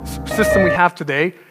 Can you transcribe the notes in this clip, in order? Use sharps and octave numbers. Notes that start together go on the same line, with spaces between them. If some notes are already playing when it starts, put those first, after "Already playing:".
Already playing: C#2 C3 D#3
D#5
D5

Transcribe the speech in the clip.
system we have today